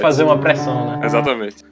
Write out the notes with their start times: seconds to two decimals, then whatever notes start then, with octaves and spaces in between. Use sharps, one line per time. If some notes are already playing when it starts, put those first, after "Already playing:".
0.11 C3
0.35 C#3
0.58 D3
1.04 D3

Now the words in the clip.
fazer uma pressão, né? Exatamente.